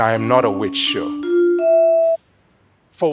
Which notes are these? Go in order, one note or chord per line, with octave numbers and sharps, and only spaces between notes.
C#4
D4
F4
E5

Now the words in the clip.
I Am Not a Witch show. For